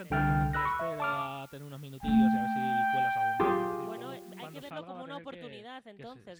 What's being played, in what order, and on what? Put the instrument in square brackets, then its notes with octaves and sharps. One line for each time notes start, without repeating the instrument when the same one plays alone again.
[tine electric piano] C2 D3 G5 F6 A6
B5 E6 F#6 A#6
C#6
E5
A5 D6 F6
[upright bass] A3 A#3 [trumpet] G5
[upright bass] F#3 [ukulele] F4 G4 G#4